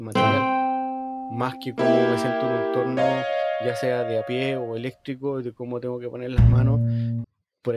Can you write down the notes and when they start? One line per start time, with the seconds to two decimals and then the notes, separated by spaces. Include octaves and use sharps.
0.15 C4 G5
1.78 A#3 E4 G4
2.97 C#5 D#5 F5
6.38 A#2